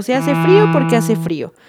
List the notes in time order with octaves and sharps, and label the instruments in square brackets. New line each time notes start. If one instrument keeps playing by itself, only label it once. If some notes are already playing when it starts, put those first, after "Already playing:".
[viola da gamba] E3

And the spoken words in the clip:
Se hace frío porque hace frío.